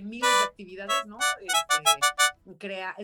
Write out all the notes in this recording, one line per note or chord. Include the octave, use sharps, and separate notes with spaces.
B4 D5
C#5 E5
D5 F#5
F#5
E5 G#5
D5 F#5
E5 G#5
D5 F#5
D5 F#5